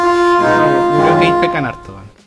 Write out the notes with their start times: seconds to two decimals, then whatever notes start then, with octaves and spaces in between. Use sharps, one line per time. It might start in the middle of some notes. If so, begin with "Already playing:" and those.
Already playing: F4
0.38 B2 G#3 D#4 F4
0.94 F#2 D#3 G#3